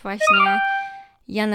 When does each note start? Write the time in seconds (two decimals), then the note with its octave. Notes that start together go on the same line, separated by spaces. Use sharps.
0.21 D#5
0.27 D#6
0.33 F6
0.40 D6
0.46 G5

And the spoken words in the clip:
właśnie Jan